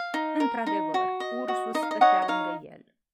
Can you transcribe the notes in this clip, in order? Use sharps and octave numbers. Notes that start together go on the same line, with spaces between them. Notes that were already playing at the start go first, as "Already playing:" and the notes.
Already playing: F5
D#4
A#4
D#4
F#4
D#5
F#4
D#4 D#5
F5
D#5
C#5 D#5 F#5
D#5
D#4 F5